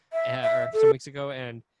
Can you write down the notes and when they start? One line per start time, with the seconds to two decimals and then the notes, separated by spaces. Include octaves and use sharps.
0.13 E5
0.43 E5
0.73 A4